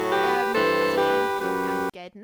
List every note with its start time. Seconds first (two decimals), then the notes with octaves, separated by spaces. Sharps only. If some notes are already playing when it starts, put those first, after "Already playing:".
Already playing: A2 F#3
0.10 G4 B4
0.53 G2 E3 A4 C5
0.97 G4 B4
1.40 F#2 F#3 G4 B4